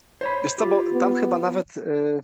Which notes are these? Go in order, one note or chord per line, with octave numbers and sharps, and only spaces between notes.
C5 C#5 B5
F4 G4
B3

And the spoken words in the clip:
Wiesz co, bo tam chyba nawet, e,